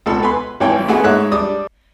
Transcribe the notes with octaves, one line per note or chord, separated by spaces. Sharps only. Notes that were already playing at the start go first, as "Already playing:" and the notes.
C#2 B2 A4
B4 G#5 B5 C6
G#1 E3 C#5 G5 G#5
G#3 A3 B3 F#4 G#4 G#5
G#2 G#3 C#5 E5 F#6
G3 D4 D5 D#6